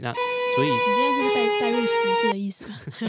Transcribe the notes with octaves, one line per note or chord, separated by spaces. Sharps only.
B4
B4
G#4
A#4